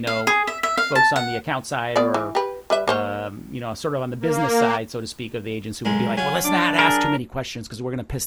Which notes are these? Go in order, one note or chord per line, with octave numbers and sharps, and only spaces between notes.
F5
G#4
E5
E5
F5
A5
F#5
B3 F4 D5
E3
G4 B4
G3 B4 E5
A#3 C5 C#5
A#3
B1 G#3 A#4
F#3 F4 G#5
D4 D6
G#4 A#4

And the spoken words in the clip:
know folks on the account side or um, you know, sort of on the business side, so to speak, of the agency would be like, well, let's not ask too many questions because we're going to piss